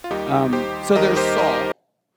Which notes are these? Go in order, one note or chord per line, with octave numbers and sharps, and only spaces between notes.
F4
D#2 D#3 G3 D#4 G4
G4 C5
D#2 D#3 G3 A#4 D#5
G4 C5
A#4 D#5